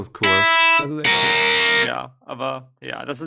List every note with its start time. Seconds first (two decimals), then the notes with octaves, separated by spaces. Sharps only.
0.24 E4
1.05 A#4 F#5